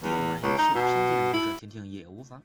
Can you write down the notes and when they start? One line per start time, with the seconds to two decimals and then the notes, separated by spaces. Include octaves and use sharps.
0.03 E2
0.43 C#2
0.58 D#4
0.75 B2
1.33 E4